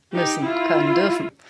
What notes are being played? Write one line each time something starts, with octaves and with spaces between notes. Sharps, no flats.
D#4 G4
E4 F4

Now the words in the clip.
müssen, können, dürfen.